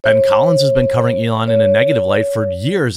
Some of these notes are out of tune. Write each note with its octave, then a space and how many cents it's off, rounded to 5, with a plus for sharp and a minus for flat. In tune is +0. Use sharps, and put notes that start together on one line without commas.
C#5 -40
C#5 +20